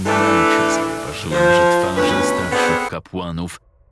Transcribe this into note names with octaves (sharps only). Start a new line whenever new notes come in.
E3 A3 D4 A4
F3
D2 B2 C#4 B4
B3 C4 G#4 A4 D5 F#5